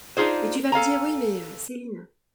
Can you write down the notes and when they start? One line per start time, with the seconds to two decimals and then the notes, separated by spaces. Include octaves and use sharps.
0.17 D4 D#4 F4 G#4 C5
0.72 A4 F5 G#5 A#5